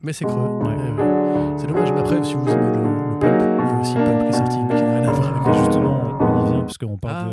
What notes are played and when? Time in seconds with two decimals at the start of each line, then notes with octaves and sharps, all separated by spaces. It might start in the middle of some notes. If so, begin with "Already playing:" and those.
0.23 B2 G#3
0.61 D2
0.98 D3 F#3 D4 G#4
1.35 D2
1.72 D3 F#3 D4 G#4
2.10 D3
2.47 F#3 A#3 D#4 G#4
2.84 D3
3.21 F#3 A#3 D#4 G#4
3.58 B2
3.96 A#3 D4
4.33 B2
4.70 A#3 D4
5.08 F#1
5.45 F2 D#3 G#3 B3
5.82 F#1
6.20 F2 D#3 G#3 B3